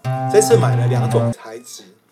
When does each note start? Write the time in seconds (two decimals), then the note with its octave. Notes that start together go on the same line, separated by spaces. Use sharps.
0.05 C3
0.50 B2
0.61 C3
0.72 B2
0.96 A2
1.11 A#2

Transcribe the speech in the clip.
这次买了两种材质，